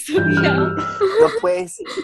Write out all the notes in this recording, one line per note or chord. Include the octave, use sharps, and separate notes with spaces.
G2 E3 G3 G6
F6
E6
E6